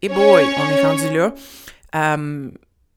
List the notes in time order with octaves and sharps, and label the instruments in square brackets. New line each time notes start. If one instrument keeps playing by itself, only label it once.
[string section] C#4 C#5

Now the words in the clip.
«Hey boy, on est rendu là euh,